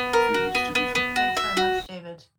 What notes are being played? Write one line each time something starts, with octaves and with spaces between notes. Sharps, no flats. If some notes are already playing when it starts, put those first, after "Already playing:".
Already playing: B3
A#4
F#4
B3
B3
B3
F#4
E5
F#4